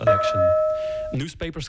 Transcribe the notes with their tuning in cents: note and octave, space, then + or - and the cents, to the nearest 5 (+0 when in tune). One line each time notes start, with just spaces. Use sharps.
D#5 +0 E6 -15